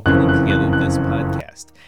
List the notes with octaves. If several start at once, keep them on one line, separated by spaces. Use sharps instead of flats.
F#1 F2 C#3 E3 F#6
F#6
F#6
F#6